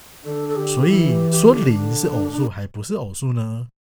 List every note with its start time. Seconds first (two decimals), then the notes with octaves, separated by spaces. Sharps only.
0.25 D3 D4 A4
0.49 A4
0.56 D3 G4
0.88 E3 E4
1.10 G4
1.31 G4
1.52 D3 D4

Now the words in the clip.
所以说零是偶数还不是偶数呢？